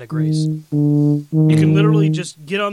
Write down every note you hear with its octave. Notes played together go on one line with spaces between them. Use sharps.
D#3
D3
D#3